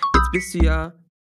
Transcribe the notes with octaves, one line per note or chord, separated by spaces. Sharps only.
C#6
B1 B5 D#6 E6 G6
B6 C#7
C2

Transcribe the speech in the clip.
Jetzt bist du ja